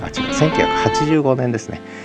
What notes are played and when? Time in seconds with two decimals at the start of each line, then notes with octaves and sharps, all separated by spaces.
0.17 C4
0.29 C#4
0.40 C4
0.52 A4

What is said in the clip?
あ違う1985年ですね。